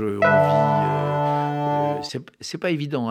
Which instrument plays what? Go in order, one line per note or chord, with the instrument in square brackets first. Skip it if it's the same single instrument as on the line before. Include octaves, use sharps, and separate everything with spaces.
[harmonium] D3 D4 [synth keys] B4 E5